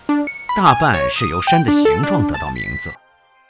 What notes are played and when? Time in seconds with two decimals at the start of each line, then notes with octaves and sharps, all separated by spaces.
0.09 D4
0.27 C#7
0.49 B5
0.67 G#5
0.94 C#5
1.16 D#6
1.47 G5
1.68 D4
1.85 A4
2.03 D4
2.34 A5
2.56 B6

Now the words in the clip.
大半是由山的形状得到名字。